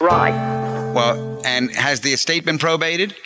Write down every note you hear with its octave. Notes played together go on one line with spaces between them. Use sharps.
C3 A3 A4 D5 G5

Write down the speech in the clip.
Right. Well, and has the estate been probated?